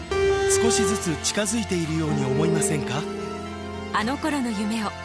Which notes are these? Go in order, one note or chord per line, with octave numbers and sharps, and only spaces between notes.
G4
G#3 G4 A4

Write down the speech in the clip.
少しずつ近づいているように思いませんか？あの頃の夢を